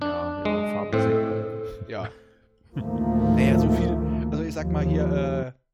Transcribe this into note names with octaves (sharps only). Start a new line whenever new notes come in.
D4
G#3
A2 C4 A4
D2 A2 D#3 F3 A3 A#3
D#2 F3